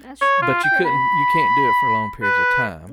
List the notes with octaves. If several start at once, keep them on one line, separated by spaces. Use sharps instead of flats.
C#5
F4
G5
B5
B4